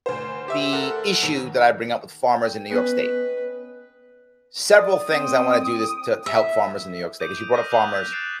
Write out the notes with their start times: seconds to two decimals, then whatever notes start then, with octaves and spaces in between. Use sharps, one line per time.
0.06 D2 C5
0.48 G4 E5 E6
0.73 A4 A#4 F#5
1.23 D#2
2.30 G5
2.69 B3 C#4 B4 D#5
4.68 D5 D#6
5.07 C4 G5 D#6
6.26 E5
7.20 D6 D#6 G6 D#7
7.37 G6 D7 F7
7.54 D#6 F6 A#6 B6 D#7
7.70 D6 E6 F#6 G6 F7 F#7
7.93 G6 B6 D#7 F7
8.11 F#6 A6 C7 D7 E7 F7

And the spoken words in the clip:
the issue that I bring up with farmers in New York State. Several things I want to do this to, to help farmers in New York State. Because you brought up farmers.